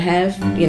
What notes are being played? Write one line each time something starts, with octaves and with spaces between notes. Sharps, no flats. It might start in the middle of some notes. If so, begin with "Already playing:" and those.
G3
G2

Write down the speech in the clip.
Hev, you